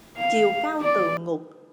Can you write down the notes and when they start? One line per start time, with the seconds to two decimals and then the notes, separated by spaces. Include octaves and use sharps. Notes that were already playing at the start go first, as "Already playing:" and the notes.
0.17 F5
0.81 D5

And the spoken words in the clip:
chiều cao từ ngục